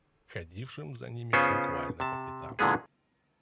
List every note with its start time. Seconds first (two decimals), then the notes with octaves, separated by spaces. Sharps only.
1.33 C#3 B3 C#4 F4 C5
2.00 C3 A5
2.59 A#2 D3 E3 G#3 B3 G#4